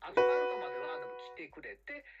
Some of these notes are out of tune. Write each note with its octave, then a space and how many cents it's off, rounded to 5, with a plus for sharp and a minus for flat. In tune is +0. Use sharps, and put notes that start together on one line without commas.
F#4 +0 B4 +0